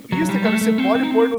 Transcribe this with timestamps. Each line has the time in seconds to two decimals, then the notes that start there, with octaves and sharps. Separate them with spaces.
0.12 F#3
0.29 G3
0.45 A3
0.61 A3
0.78 C4
0.95 C4
1.03 D#4
1.11 C4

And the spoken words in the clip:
pista, normal. cara, você pode pôr no